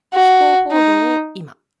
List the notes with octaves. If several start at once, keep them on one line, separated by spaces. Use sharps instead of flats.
F#4
D#4